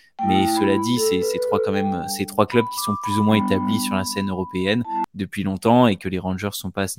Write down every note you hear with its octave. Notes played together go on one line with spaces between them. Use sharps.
A3 E4 G5
B5
A4
B4
A4
G3 D4 G5
B5
D6
B5
G3 B3 D4
G3 B3 E4 A5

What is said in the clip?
mais cela dit, c'est trois quand même ces trois clubs qui sont plus ou moins établis sur la scène européenne depuis longtemps et que les Rangers sont pas à ce